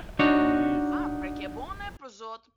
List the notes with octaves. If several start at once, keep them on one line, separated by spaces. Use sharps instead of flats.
D4 D#4 F#4 C#5